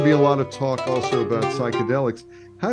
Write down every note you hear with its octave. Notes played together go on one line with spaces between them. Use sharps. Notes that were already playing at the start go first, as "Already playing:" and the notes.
Already playing: D3 G#4
B3
B3
B3
B3
E4
F4
D3 F#4
G4
C#3 F#4 G#4
C#3
F4 G4
C#3
F3 F4 G4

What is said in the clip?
be a lot of talk also about psychedelics. How